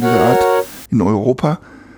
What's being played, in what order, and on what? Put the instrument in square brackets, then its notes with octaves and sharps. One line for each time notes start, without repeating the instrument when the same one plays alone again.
[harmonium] F#4 A#4 C#5 F#5